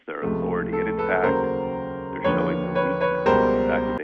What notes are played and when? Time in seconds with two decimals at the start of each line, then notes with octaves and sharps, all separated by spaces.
0.22 C#2 C3 F3 A3
0.73 A4
0.98 A4 B4
1.23 D#2 C#3 F#3 A#4 C5
2.24 D#2 D3 F3 A#3 B4 C#5
2.75 B4 C#5
3.01 B4 C#5
3.26 C#2 B2 G3 A#4 C5